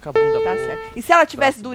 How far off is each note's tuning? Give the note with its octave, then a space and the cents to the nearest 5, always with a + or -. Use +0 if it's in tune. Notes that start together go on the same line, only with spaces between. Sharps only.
A4 +15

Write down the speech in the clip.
com a bunda Tá boa. certo. E se ela tivesse Braço bom.